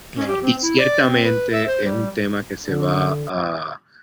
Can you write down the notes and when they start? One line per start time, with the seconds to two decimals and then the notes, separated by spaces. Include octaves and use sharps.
0.16 C#4
0.28 G4
0.42 C4
0.62 E4
0.79 D5
1.03 C4
1.24 B4
1.52 E5
1.67 C5
1.84 G3
2.66 D3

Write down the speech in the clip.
Claro. Y ciertamente es un tema que se va a,